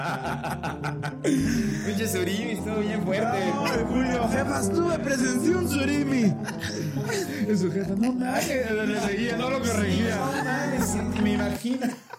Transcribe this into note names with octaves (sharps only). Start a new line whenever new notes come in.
C3
D#2
D#2
F3
D3
D3
D3
C4
G3
G1
G3
D#3
G2
G2
A3
F#3
D#3
F2
G#3
F3
D3
A2
A2
G#3
E3
B1
B1
F3
A2
G2
G2
G3
D3
A#1
C4
G3
A#2
F#2
B3
G3
D3
A2
A2
G#3
E3
G#2
G#2
G#3
F3
G#2
G#2
G3
E3
A#1
B3
F#3
A2
E2
G#3
E3
C#3
B1
G3
E3
A2
F#2
F#2
F#3
C#3
D3
D3
B3
F#3
F#1
G#3
B2
E2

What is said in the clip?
Pinche surimi, estuvo bien fuerte. No, Julio, jefa, estuve, presencié un surimi. Es su jefa, no mames. Le seguía, no lo corregía. No mames, me imagino.